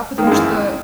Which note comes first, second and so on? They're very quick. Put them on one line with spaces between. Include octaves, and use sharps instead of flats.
D#3 A#3 G#3 F#2 E3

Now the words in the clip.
потому что